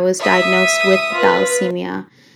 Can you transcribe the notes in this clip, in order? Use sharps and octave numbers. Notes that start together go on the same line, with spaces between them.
E5 D#6
F4 B4